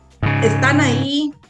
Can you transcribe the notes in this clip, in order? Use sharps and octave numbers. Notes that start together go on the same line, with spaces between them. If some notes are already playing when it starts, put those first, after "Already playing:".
G#2 C#3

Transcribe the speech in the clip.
están ahí,